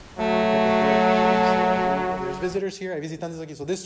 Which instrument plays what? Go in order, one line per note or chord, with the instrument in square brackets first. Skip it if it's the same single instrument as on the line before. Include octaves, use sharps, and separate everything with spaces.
[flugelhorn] F#3 [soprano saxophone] A3